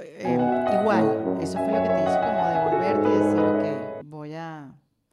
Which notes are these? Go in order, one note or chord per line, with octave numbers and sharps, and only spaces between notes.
B2 G#5
F#5
E5
D#5 F#5
A2
F#2
F#2 E5 G#5
C#5 E5
C#5 E5
D#5 F#5
E5 G#5
F#5 A5
E5 G#5
G#4
F#4 A4
G#2 A4 C#5
G#4 B4
A4 C#5
B4 D#5
C#5 E5